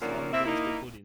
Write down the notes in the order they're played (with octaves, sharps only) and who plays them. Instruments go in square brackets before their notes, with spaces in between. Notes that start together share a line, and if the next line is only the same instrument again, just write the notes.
[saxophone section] F#2 D#3 F3 F#3 A#3 D4
A#3 C4 E4 E5
A#3 D#4 E4